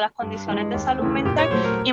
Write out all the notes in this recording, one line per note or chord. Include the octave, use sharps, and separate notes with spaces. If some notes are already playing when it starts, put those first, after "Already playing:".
G2
E3 G#3
D#2
C#3 E3 A3
A#2 G4
C#5
F#3 A3 C5
A#4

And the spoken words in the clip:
las condiciones de salud mental y